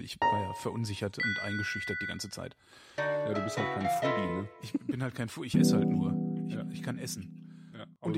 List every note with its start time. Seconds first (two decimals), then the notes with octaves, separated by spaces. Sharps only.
0.22 A#5
1.20 F#6 B6
2.98 D3 D#4 F#4 D5
3.35 G#4 E5
3.57 C#3 E4 F#4 B4
3.80 E3 F5
4.02 E4 F4 A4 B4 D#5 E5
5.54 E3 G3 B3 C#4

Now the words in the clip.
ich war ja verunsichert und eingeschüchtert die ganze Zeit. ja, du bist halt kein Foodie, ne? Ich bin halt kein Fu, ich esse halt nur. Ich, Ja. ich kann essen. Ja. Und